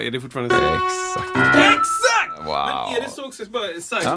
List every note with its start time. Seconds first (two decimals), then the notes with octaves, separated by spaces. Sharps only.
0.50 F#4
1.35 C2
1.54 D4
1.68 E6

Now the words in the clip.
Är det fortfarande C? Exakt. Exakt! Wow. Men är det så också, bara side Ja.